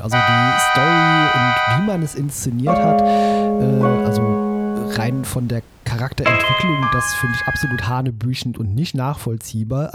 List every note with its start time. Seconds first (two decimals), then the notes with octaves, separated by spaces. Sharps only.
0.12 D#5 F#5 G5 B5
2.67 G#3 C#5 D5 F5
3.81 B4 C#5 F#5
6.26 E4 G#4 C5 D#5
6.44 C6
6.82 G#5 D6